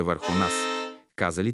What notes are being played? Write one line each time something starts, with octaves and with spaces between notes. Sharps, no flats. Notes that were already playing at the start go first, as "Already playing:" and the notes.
C4 D#4 A4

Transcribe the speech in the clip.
върху нас, казали